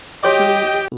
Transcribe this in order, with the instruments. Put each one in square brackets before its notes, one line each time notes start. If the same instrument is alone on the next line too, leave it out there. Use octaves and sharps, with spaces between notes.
[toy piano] F#4 C#5 D6 [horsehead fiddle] G4 [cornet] D#5 [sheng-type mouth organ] G5